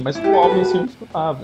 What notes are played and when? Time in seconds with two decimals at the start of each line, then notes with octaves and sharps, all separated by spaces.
0.15 E4
0.24 G4
0.33 A4
0.42 B4
0.52 F#4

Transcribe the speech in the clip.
Mas o álbum em si eu não escutava.